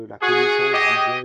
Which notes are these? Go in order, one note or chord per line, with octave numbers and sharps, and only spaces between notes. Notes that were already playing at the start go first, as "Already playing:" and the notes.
F#4 G#4
G4 D#5